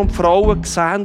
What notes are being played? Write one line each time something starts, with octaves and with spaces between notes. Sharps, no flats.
A3
E3